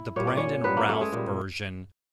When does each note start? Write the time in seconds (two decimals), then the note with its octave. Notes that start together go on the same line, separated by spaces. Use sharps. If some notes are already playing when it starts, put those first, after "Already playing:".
Already playing: E4
0.16 A#2 G3 C#5
0.27 D5
0.37 C#4 C#5
0.64 A#2 G3 B3 B4
0.77 A#3 A#4
0.89 A3 A4
1.01 G#3 G#4
1.13 A#2 G3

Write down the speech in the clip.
the Brandon Routh version